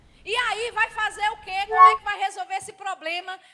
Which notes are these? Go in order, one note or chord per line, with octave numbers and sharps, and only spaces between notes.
A4 F#5 C#6